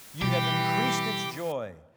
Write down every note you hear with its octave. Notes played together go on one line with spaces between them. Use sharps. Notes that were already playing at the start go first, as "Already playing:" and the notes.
B2 E3 G3 G4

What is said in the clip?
You have increased its joy.